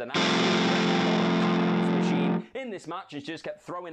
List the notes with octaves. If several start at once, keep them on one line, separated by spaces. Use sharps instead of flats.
F3 G3 A3 C4